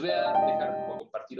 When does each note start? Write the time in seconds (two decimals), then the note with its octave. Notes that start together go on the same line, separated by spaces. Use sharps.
0.08 D#5
0.17 D5
0.26 A5
0.35 G5
0.42 D#5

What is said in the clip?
voy a dejar o compartir